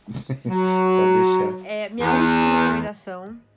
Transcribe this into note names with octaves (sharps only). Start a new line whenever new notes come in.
F#3
E2